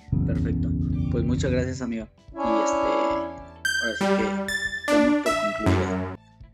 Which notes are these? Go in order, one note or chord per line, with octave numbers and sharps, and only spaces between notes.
F#1 B1 E2 C#3
C#4 D4 E4
G6
G3
A6
D4
E5
F#2